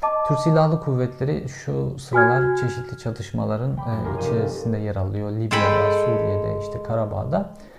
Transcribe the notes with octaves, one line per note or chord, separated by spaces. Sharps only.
D#5 A5 D6
F#4 G#5 F6 G#6
G5 B5 D6
F#2
D#4 F4 G4 G#4 A#4 C#5
F1 G4 F5 G6 D#7
A#3 A4
G#3 A4 G5 B5